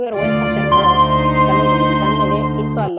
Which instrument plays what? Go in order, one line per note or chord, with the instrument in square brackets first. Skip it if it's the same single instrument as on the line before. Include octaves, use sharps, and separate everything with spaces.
[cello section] D2 F4 D5
[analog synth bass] D2 [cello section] D#4 C5 [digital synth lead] C6